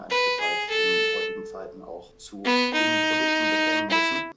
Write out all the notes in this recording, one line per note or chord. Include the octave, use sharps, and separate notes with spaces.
B4
G#4
A4
B3
D#4
E4